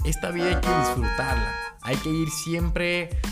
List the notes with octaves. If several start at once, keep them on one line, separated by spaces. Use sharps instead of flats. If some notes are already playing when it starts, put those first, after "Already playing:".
G5
B3 C#4 D4 F4 G6
B3 F#4 A#4 B4 D#5 C#6
A#4 G#5
D6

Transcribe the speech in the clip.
Esta vida hay que disfrutarla. Hay que ir siempre